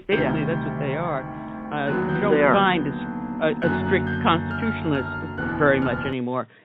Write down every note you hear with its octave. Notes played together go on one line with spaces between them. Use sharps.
D2 C3 D#3 G3 G6
D#2 D3 F#3 B3 F#6
G6
F#6
G6
F#2 D3 F#3 A#3 F#6
G6
F6
F6
F#1 E2 B2 F#6
F6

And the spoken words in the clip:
basically yeah. that's what they are. Uh, you don't are. find a, a, a strict constitutionalist very much anymore.